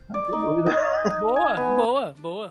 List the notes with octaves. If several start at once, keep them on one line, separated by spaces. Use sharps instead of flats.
D5
D#4
D#5
G#5
B3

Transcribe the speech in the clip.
Não tem dúvida. Boa, boa, boa.